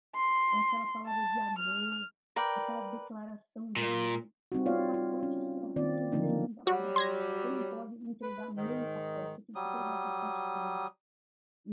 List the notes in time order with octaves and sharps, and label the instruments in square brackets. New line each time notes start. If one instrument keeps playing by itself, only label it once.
[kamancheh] C6
A5
F6
[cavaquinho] A#4 B4 D5 G5
[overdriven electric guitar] A#2
[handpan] G3 C4 D#4 F#4
F4 C#5 D5 F5
F4
C#4
D#3 A#3 C4 F4 D5
D3 F3 F#3 A#3 D4 D#4
[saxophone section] F#3 G3 [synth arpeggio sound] F#4
[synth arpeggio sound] C6 G#6 A#6
[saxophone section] B4
G#2 D#3
[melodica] F#3 G3 D#6